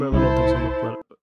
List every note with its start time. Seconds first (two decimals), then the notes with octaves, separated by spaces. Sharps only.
0.12 C2 E4 C5 A5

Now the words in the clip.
behöver någonting som öppnar,